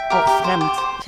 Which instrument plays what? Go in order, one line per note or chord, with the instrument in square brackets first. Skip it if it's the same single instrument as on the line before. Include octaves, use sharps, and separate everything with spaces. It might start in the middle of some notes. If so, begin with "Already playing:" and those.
Already playing: [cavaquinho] E5 G5
G4 A#4
G4
C5
G4
C5